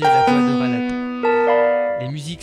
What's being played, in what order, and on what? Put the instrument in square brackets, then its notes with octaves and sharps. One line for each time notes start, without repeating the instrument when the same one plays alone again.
[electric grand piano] A#4 G5
B3
[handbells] A#4 A5
D5 F5 B5